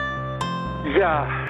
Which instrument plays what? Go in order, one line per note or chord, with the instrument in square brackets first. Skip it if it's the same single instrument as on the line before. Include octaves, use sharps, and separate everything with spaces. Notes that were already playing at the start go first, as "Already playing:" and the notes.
Already playing: [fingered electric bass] C2 [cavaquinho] D5
[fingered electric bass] C3
[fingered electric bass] F3 [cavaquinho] C5
[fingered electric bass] C2
C2
C3